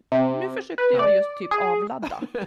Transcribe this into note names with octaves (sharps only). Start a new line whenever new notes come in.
C3
B4
D5
G#4